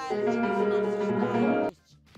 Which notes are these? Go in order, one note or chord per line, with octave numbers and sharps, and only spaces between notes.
B2 G#3
A#3
G3
G#3
G#3
G3
A#2 G#3
B3
A#3
C#4
D#4